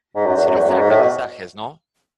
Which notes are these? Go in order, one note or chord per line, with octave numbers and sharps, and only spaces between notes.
G#2
F#2
E2
F#2
E2
F#2
G#2
A2
B2